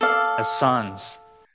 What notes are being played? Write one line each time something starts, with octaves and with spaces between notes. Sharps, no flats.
A4 D5 F5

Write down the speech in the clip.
as sons